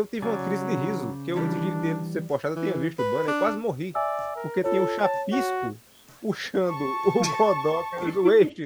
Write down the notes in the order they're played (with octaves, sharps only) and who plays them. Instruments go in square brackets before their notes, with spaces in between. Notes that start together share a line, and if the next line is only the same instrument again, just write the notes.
[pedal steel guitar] C#3 D5 G#5 [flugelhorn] F#3
[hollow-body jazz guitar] E3 G3 [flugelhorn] D4
[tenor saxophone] E3
B4
D4
[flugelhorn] D5 [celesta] E5 G#5 E6
[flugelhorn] A#4
[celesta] F4 C#5 [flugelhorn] A4
[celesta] C#5 [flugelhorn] A5
[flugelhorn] F#4
[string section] A5 C#6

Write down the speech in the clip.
eu tive uma crise de riso. Que eu, antes de dele ser postado, eu tinha visto o banner, eu quase morri. Porque tinha o Chapisco puxando o Godoka, o Waste,